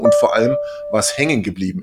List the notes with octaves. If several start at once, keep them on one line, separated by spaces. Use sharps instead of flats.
D5